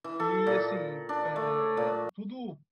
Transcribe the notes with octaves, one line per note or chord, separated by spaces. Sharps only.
E3
A4
A#2
D4
A3
A#2